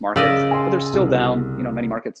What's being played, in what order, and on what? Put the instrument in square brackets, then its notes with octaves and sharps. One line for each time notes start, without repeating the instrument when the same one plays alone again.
[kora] C#3 D5 D#5 [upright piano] A#4 D#6 E6
[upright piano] G#5 C6
C2